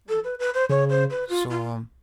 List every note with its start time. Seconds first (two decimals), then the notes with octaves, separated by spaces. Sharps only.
0.09 A4
0.24 B4
0.40 B4
0.54 C5
0.69 C#3 C#5
0.90 C5
1.11 B4
1.30 F4
1.51 F4